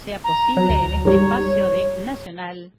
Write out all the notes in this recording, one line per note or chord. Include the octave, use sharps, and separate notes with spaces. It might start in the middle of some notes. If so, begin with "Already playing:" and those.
A#5
F#3
D2
G#2 G3 C#5